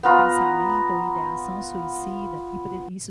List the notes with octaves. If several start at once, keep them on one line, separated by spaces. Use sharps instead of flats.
B3 F4 A#5